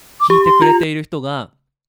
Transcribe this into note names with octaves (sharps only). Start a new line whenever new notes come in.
D6
G4 C#6
C6
F4 A#5